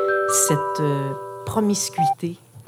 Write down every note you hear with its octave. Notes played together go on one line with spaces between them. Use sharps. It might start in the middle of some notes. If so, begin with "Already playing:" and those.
Already playing: G4 B4 D5 E6
G6
D6
B5
G5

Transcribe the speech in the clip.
cette euh, promiscuité